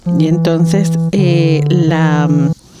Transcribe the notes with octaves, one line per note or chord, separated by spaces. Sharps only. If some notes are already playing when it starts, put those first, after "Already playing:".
F3
E3
E3
D3
C#3
D3
D3
E3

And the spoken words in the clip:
Y entonces eh, la,